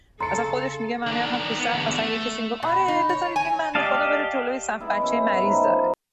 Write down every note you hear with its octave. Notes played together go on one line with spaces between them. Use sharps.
C#3 A4 A#5 C6 C#7
D#3 D4
B3
E2 D3
A3
B2
D#4
C#5
G#5
G4 D5 D#5 F5 A5
G#3 B3 E4
F#2 E4
F#2 A2 G#5
D#3 C5 A#5 C6
F3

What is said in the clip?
مثلا خودش میگه من می‌رفتم تو صف مثلا یه کسی میگه آره بذارید این بنده خدا بره جلوی صف بچه مریض داره.